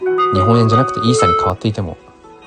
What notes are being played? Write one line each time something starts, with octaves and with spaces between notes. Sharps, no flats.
F#4
D#6
C#5 D#6
C#6
C#5 D#6
D#6
A4
E6